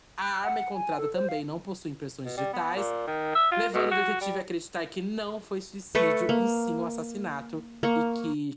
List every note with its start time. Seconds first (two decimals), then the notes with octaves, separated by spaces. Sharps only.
0.21 F#6
0.44 F#5
0.75 G#5
0.99 A4
1.14 C5
1.29 F5
2.24 B2
2.37 G3
2.53 B3
2.76 A#2
3.07 D#3
3.35 E5
3.52 F4
3.74 B2
3.91 F#4
4.21 G3
5.95 A3 A4 B4 C#6
6.29 A#3
7.83 A#3 C#6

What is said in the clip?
A arma encontrada também não possui impressões digitais, levando o detetive a acreditar que não foi suicídio, e sim um assassinato e que